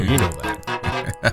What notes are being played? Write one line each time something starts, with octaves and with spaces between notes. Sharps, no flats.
B2
A#2
G#2
A#2
A#2
B2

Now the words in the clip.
You know that.